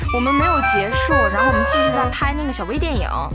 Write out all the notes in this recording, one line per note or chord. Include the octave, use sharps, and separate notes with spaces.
D6
C#6
E6
G5
C5
C#5
C5
C#5
D#5
B3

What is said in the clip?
我们没有结束，然后我们继续在拍那个小微电影，